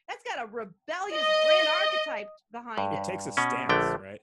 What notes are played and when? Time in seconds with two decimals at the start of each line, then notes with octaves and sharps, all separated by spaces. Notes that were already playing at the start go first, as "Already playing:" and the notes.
1.14 D#5
2.78 G2
3.37 B2 C#4
3.69 A#1 D3 A3 G5